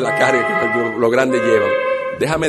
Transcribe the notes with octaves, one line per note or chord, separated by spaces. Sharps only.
G#4 E5 C6
C5 C#5 D#6